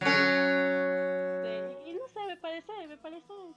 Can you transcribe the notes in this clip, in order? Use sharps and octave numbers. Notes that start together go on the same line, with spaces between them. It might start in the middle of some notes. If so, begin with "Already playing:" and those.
F#3 C#4